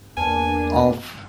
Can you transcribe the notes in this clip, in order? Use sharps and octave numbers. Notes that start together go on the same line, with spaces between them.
E2 A#3 D4 B4 G#5 A5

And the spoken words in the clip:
of